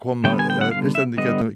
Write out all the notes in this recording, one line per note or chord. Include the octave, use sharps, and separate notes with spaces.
D3 G3 B3 G5
G#5
G5
F#5
F5
E5
D3 G3 B3 D#5